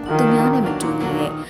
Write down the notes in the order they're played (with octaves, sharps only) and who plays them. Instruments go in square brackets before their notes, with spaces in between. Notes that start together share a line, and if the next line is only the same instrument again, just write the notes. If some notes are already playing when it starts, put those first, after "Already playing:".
Already playing: [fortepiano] A#3 D4
[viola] D#3 [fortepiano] F3
[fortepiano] A#3 D4
A#2
F#3 A#3 D4
A#2
F#3 A#3 D4
D#3